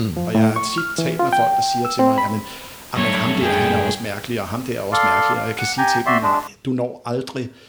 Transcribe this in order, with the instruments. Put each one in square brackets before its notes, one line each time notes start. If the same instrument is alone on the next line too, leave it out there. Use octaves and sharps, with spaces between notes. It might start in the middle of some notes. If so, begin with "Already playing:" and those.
[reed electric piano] F3
A2
C#6
F6
E3
F4
G5
E6
C4
B5
[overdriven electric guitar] G2 A3 [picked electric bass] F#3 [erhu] C#5
[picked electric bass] F#2 [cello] G#4 [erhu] G5
[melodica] A4 D5 F5 C6
F5
F#5
G4 G5 G#5 A#5
F#4 D5 E5 C6
G#3 D4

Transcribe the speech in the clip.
Mm. Og jeg har tit talt med folk, der siger til mig, jamen, jamen ham der, han er også mærkelig, og ham der er også mærkelig, og jeg kan sige til dem, nej, du når aldrig,